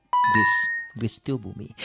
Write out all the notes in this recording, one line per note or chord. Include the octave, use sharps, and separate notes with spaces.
B5
A6
A#6